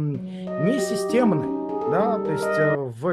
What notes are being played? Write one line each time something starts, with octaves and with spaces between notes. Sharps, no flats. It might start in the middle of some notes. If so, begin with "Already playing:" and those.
F#3
D#5
G4
D#4
C#4
G#4
A4
G3
A#4
D#5
D#4